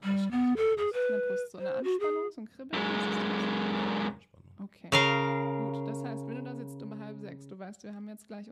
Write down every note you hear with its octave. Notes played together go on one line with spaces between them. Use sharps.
G3
B3
A4
G#4
B4
C5
F#4
G#4
F#2 G#3
C#3 A#4 F5